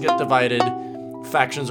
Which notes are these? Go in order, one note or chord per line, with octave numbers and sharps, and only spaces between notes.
F4
F#4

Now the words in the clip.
get divided factions